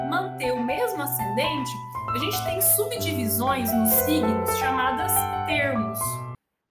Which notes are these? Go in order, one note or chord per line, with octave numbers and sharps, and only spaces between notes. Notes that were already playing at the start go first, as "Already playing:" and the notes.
Already playing: C3 E5 F#5 G5
A5
F#5
B2
A5
B5
A2 C6
E6
D6
F#5
E5
G2 E5
F#2 G5
E5
F#5
C5
F#2 B4
A4
A4
G5
C6
A5
G2 F#5
G5
F#5
A2 E5
D6
B2 C6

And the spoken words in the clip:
manter o mesmo ascendente, a gente tem subdivisões nos signos chamadas termos.